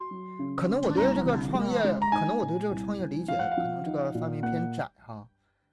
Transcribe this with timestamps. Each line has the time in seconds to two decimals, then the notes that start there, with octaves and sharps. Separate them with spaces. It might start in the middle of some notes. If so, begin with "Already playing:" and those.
Already playing: F#4 C6
0.11 F#3
0.39 C#3
0.68 C#3
0.97 C2 A#5
1.26 C3
1.54 G#3
1.84 G#3
2.02 A#5
2.12 D#4 G#5
2.42 A#2
2.70 C2
2.99 C2
3.28 F3 F5
3.39 F#5
3.51 F5
3.57 F3
3.86 D#4
4.15 A#2
4.43 A#3 F#5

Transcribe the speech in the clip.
可能我对这个创业可能我对这个创业理解，可能这个范围偏窄哈。